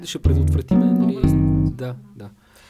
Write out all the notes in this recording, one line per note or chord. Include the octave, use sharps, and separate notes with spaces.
E2 D3
F#3 G#3 A#3 B3
F#1 F#2 D#3 C4